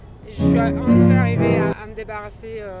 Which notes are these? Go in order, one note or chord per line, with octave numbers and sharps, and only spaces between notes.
E2 C#3 F3 G#3
G#2 F3 A#3 D4 F4
C3 E3 G#3